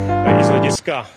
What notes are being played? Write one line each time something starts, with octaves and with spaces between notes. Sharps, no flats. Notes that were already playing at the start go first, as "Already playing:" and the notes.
Already playing: G1 G2
F4
A2 E3 G3 D4